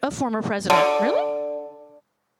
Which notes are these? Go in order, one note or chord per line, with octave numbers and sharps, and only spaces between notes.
D3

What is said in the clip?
a former president. Really?